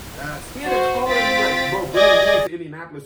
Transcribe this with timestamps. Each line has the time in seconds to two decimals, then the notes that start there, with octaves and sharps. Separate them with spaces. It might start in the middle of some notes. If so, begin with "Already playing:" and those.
0.65 F#4 C5
1.06 C4 F4 A6 B6 D7
1.95 G#4 D5 D#5 G#5 G#6 A#6